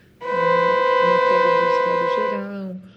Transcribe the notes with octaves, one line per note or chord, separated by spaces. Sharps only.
B4 C5